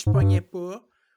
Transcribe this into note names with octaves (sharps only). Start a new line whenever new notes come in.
G#2
C3
G2